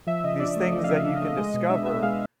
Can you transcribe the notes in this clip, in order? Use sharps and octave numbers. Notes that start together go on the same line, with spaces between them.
F3 E5
C#3 D#5
D4 D5
A3
D#5
F3 D5
F5
C#3 E5
D4 E5
D#5
A3
D#5
G#3 D#5
B2
D4 E5
B3 E5
G#3 F5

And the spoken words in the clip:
these things that you can discover